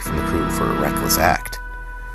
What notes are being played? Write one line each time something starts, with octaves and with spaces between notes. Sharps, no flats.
D2 G2 E3 A#3 B3 E4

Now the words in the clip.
from the crew for a reckless act.